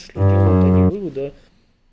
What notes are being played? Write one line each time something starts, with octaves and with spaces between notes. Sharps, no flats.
G2
F#2